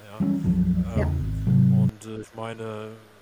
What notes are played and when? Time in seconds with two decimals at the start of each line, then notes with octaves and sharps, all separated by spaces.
0.20 E3 G3 A#3 C#4
0.44 B1 F#2 F3 F#3
0.96 E2 C#3
1.19 G#1
1.47 G#2 C3 F#3